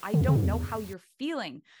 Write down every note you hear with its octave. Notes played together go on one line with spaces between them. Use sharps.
D3
E2
C#3
G#2
E2